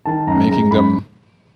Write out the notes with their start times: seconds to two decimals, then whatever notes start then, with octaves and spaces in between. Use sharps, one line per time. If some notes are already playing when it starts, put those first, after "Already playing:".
0.06 D#3 A5
0.27 F#2 A#5
0.49 G#3 A#5
0.71 F#2 B5